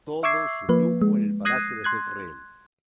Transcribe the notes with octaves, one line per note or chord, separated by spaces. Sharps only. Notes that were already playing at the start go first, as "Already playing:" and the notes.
E5 C#6 D6 E6 G#6 C7
F3 A#3 B4
G#3
D#6 F#6 G#6 A#6 C7 D#7
C6 F#6 G#6